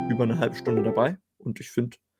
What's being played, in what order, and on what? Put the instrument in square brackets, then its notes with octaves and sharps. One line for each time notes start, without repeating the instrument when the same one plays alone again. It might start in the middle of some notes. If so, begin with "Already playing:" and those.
Already playing: [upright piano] C2 C3 F3 G5
A4
G4
A4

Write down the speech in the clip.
über eine halbe Stunde dabei und ich finde,